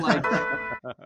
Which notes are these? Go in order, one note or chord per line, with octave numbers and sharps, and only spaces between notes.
A3 B4